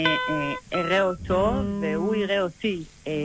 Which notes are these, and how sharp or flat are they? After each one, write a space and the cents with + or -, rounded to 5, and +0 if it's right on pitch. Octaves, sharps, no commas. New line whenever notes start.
B4 +40
E6 +10
G3 +40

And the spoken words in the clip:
אה, אראה אותו והוא יראה אותי.